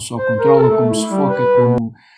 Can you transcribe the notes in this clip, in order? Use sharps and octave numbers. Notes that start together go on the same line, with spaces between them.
C5
A#4
A4
A3
E4
G3
B4
B2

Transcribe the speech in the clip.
só controla, como sufoca, como